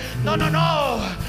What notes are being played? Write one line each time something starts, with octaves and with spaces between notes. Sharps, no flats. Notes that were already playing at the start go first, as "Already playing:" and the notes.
B2
G#3
D#3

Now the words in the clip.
No, no, no.